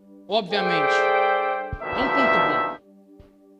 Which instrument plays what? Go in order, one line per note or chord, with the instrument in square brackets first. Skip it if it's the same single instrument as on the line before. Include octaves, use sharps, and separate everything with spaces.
[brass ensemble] G#4 A4 C5 D5 E5 G5
D#2 B2 D3 D#3 F3 E5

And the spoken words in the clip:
obviamente, é um ponto bom.